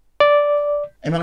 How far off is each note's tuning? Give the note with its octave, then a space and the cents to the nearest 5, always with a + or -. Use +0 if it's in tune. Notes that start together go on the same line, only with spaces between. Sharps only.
D5 -5